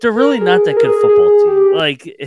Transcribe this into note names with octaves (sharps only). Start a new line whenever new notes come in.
A#4
G#4
G#4
A#4
G#4
G#4
G4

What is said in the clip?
they're really not that good football team. Like